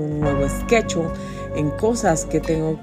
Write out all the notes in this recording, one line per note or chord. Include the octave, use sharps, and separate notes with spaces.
G1 C#5